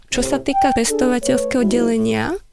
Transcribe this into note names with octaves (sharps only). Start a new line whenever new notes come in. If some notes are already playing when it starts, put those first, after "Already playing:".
A2 C3
G5
D4 G#4 A4
A3 B4 C#5
G#2 F#3 E4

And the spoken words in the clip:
Čo sa týka pestovateľského delenia,